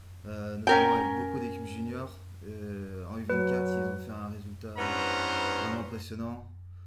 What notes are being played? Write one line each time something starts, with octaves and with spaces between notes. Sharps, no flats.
C#4 A#4 G5
F#3 B4
G2 E3 B3 C#4 C5 A#5